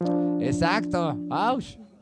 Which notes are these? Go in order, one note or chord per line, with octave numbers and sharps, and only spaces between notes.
F3 D4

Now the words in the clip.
Exacto, ¡Auch!